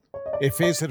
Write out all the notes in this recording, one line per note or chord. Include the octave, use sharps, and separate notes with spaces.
C#5
D#5
D5
D5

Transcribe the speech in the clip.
Epheser